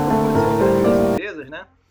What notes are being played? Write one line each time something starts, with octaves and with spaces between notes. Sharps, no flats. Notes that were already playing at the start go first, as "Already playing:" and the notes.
Already playing: D3 A#3 C4
A3
A2 A#4
G3 C5
A#3 D5